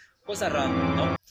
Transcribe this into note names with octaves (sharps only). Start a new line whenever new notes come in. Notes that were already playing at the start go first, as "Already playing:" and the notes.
F2 G#2 E3 C4 C#4 D6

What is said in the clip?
cosas random, ¿no?